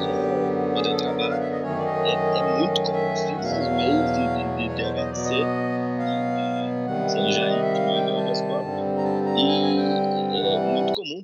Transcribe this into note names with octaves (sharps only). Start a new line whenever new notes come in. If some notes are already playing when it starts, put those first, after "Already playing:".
Already playing: F#2 D3 F#3 B3 G4
G#4
A4
A#4
B4
F5
E5
D#5
F#2 D#3 F#3 A3 C#4 C#5
D5
D#5
E5
E2 B2 F#3 F#5
F5
E5
F5
C#5
C5
D#5
B2 F#3 B3 D5
D#5
F5
C3 D#3 G3 F#5
D5
D#5
E5
F5
G5
A5
G2 D3 G3 C4
A#5
A5
A#5
G#5
G#5
G5
C3 E3 G3 F#5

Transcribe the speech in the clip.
já é o, onde eu trabalho, é, é, muito comum, sim, esses meios de, de, de, de HC, né, é, sendo já íntimo aí do habeas corpus. E é muito comum,